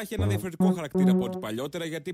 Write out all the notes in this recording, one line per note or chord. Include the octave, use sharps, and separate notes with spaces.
F#2
G#2
F#3
F#3